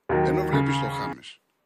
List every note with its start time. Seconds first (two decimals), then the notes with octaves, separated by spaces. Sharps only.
0.09 D#2 D#3 F#3
0.53 C#3